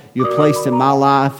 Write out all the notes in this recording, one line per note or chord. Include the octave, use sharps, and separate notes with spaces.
D6
F#4 A#4 D5 D#6
D6
B5
A#5
G#5
F#5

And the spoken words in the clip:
you've placed in my life